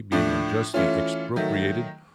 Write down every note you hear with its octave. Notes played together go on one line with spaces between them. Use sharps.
A2 F3 A3 D4
E3 A3 C#4 F4
D#3 F#3 A3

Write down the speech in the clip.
being unjustly expropriated,